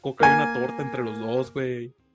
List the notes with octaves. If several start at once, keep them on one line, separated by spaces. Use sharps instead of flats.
A#3 G#5